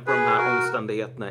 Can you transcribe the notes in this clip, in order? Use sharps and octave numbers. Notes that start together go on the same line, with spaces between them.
G#4 B4
F#4 A#4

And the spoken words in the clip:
på de här omständigheterna